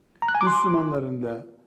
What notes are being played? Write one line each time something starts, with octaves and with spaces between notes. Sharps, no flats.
A#5
F#6
G#5
D6
C6